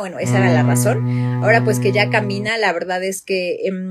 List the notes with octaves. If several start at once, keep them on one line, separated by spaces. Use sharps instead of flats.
B2
B2